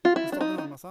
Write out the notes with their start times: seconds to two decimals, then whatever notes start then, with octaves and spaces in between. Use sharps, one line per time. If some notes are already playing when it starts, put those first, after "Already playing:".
0.05 F4
0.16 E4
0.32 D4
0.41 D#4
0.58 D#4